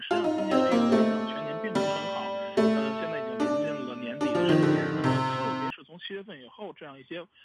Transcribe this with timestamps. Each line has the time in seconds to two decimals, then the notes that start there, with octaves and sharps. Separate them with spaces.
0.11 F4
0.24 D#4
0.38 D#4
0.51 C4
0.71 A#3
0.92 A3
1.75 G3
2.57 A3
3.40 D4
4.21 D4
4.35 F3
4.49 D#3
4.63 D3
5.04 C3